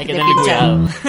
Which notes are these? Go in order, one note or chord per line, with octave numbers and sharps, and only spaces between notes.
C6
B4
E2